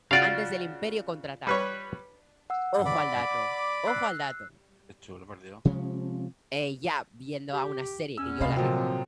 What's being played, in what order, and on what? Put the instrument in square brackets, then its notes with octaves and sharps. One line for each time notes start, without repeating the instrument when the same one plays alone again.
[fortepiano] C#3 F#4 [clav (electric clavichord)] F4 D5 F5
[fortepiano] G3 B4 C#5
[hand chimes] F#5 E6
[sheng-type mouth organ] D5 B5 D6
[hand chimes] E6 F#6 C7
[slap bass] C3 F3 G#3 C#4
[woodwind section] G4
[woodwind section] E2 C#4 [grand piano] E6
[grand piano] D1 F5 B5 [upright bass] C3 [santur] D#5
[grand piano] A#2 F#3 [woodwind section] D3 F3 [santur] C4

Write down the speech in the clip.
antes del Imperio contraataca. Ojo al dato, ojo al dato. Qué chulo, por Dios. Eh, ya viendo a una serie que yo la tengo